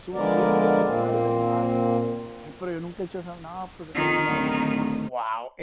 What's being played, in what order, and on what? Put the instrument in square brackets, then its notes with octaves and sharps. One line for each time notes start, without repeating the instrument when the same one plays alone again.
[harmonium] D3 F3 G#3 B3 A#4 D5
A#2 A#3 C4
[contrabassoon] F2 [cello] D#3
[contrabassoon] D1